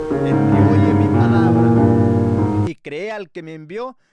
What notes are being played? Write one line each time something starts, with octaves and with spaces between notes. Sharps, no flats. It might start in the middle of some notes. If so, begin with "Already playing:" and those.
Already playing: D#3
C#3
G#2
G2
G#2
A#2
E3
A#2
G2
G#2